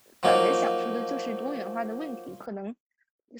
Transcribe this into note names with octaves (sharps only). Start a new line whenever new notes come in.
F3 F#3 A#3 D#4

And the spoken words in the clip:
反而想说的就是多元化的问题。可能